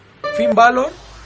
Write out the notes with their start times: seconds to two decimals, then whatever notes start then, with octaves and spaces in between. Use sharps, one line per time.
0.24 D5